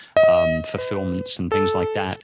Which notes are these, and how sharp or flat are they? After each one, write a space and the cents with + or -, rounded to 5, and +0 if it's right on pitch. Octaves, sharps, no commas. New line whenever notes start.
D#5 +30
B4 +35
A4 -10